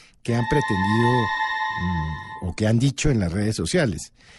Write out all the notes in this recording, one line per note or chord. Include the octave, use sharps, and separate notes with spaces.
A5 B5 C6 A6 A#6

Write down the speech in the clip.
que han pretendido mm, o que han dicho en las redes sociales.